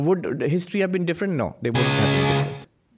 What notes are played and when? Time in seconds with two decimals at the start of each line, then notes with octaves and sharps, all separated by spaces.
1.75 C#2 G#4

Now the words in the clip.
would history have been different? No, they wouldn't have been different.